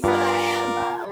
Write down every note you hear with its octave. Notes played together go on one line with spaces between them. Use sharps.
G2 B3 F4 A#4 D5 F5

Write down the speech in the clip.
forever.